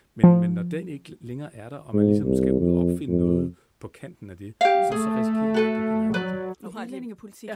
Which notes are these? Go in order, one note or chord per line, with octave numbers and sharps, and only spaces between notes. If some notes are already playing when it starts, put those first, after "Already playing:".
F3
G#2
C2
F2
F2
G4 F5
A3 G#4
F#4 A4 B4
F#3 B4 D5